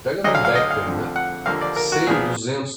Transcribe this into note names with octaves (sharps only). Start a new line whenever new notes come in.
D2 D3 F#3 D#5
F5
F5
D#5
F5
F2 D3 F3
F#5
D#2 D3 F3 A#3 F5
D5
A#4
F#4
A#2 F3 B3 G#4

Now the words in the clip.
Pega num becker, né? 100, 200,